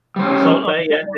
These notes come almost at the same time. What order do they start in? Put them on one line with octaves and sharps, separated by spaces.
G3 C5 C#4